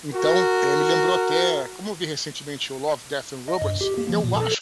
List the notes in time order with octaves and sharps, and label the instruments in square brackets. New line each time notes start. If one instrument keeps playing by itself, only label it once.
[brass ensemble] F#4 A#4
[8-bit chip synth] D#5
G2
G4
A#3
F3
A#2
A4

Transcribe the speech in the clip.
Então, é, me lembrou até, como eu vi recentemente o Love, Death and Robots, uhum. eu acho